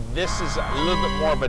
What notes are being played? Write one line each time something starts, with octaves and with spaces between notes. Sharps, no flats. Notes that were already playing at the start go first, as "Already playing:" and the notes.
A2 F3 G#3 C6 C#6
G3 G4 C#5 B5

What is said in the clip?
this is a little bit more of a